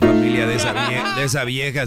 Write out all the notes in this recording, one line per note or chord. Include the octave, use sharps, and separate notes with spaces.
A3 D#4 F4